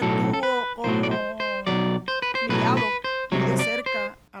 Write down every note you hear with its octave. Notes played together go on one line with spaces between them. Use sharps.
B1 A2 F#3 A4
A4
B4
B1 A2 F#3 C5
D5
C5
C5
B1 A2 F#3 D5
C5
B4
C5
B1 A2 F#3 B4
B4
C5
C2 C3 F#3
D5
C5